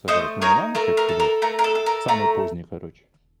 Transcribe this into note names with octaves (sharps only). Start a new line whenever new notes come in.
A3 C5 D#5
D#4 A#4 C#5
A3 A#4
A#4
A4
A#4
A3 A#4
A#4
A4
A4
A#4
A3 A#4